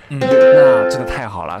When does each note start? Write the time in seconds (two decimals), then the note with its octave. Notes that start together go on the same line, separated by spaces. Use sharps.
0.21 C4
0.31 A4
0.41 F4